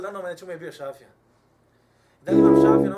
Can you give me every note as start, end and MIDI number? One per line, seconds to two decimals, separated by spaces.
2.29 2.84 37
2.29 2.77 64